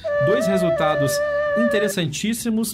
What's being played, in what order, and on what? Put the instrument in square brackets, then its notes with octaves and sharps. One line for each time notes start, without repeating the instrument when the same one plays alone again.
[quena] E5
D5
E5
D5